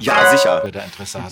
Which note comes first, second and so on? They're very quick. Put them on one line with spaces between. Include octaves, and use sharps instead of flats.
D#5 C#5 C6 F#5 B5